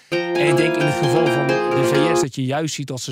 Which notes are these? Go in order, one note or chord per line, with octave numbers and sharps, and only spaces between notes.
F3 G5 A#5
F5 G#5
A#3 E4
F5 G#5
F3 G5 A#5
G#5 C6
A#3 E4
G5 A#5
F3 G#4 C5
G4 A#4
A#3 F4
F4 G#4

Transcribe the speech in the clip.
En ik denk in het geval van de VS dat je juist ziet dat ze